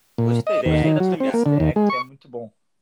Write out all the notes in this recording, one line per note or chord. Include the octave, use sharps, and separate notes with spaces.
A#2
D#5
D#2
D#3
F#3
C4
A#3
D3
D#2
G#3
C#6